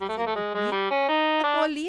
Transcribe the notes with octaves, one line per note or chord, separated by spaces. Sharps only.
G3
A3
A#3
A3
G#3
G#3
G3
C#4
D#4
D4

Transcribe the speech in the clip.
fazer ele dormir. Eu tô ali